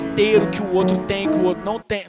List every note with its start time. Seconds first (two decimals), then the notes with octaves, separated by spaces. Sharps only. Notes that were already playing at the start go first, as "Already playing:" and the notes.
Already playing: F#2 C#3 E3 A3
0.34 D#2 C#3 E3 F#3
0.79 E2 D#3 F#3 A3
1.24 G#2 E3 A3 D#4 E4